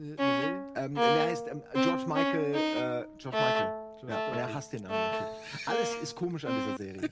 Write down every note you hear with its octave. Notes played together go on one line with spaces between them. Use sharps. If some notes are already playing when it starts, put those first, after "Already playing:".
C#4
A#3
C4
C#4
D#4
A3
A3
A3
A#3
C4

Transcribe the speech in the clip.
in der Serie? ähm, der heißt ähm, George Michael, äh, George Michael. Ja, und er hasst den Namen natürlich. Alles ist komisch an dieser Serie.